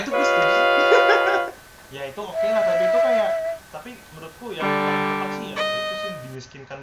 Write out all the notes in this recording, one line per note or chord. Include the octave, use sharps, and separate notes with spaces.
F4 G4 B4 C#5 D#5 F5
E5
D3 G3
D#5